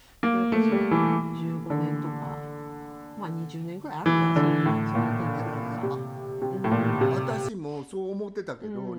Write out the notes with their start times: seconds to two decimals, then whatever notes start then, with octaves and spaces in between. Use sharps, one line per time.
0.23 A#3
0.52 A3
0.72 G3
0.91 E3
1.70 D3
4.06 E3
4.36 D3
4.66 A2
4.95 A#2
5.83 C3
6.42 C3
6.64 A2
6.72 A#2
7.01 C3